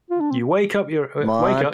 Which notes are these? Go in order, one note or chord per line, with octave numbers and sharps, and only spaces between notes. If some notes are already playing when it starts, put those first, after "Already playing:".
F4
D4
C4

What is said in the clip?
You wake up. Your uh, My wake up.